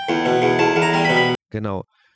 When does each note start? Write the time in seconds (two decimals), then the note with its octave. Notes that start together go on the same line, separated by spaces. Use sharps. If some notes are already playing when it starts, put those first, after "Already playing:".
Already playing: G5
0.09 E2
0.25 B2
0.42 E2
0.59 E2 A5
0.76 E2
0.82 A#5
0.93 G3
1.05 B5
1.09 B2
1.17 B5